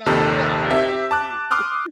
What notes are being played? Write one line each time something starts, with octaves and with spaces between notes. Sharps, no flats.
A#1 D#2 C3 D#3 A4 A#4
C4 G4 E5
A5 D6 F#6
C6 D6 D#6 F6 F#6